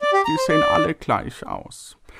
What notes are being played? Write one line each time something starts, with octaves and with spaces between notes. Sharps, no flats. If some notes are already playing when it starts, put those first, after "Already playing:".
D5
G4
A#5
C5
D5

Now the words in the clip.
Die sehen alle gleich aus.